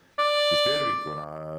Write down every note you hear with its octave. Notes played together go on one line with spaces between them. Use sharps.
D5